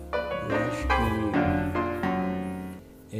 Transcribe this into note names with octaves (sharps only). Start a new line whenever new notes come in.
B4 D5
C4 D4 D#4
C5 G5 G#5 B5 C6 D6
F#2 D3 D4 F4
A#2 D4 C6
F#2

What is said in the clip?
Acho que é